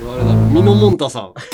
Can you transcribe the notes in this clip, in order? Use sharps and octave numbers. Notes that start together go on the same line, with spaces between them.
A1
A2